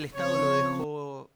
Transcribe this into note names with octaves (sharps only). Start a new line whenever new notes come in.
C#3 F3 C4 C#5